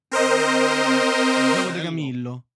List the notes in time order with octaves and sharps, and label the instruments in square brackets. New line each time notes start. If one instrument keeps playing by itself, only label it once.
[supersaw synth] C4 A#4 C5 D#5